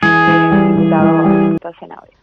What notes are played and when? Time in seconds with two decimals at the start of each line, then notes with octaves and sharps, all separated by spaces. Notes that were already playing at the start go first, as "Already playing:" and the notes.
0.03 E3 G#4
0.27 E3
0.51 G3
0.76 E3
1.00 E3
1.24 G3